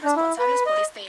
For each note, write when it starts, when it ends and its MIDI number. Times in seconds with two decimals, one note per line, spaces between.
0.04 0.14 62
0.16 0.33 64
0.39 0.63 71
0.66 0.84 75